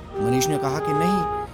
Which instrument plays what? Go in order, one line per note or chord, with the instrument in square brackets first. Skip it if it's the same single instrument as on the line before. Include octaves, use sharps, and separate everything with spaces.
[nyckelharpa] G4
G#4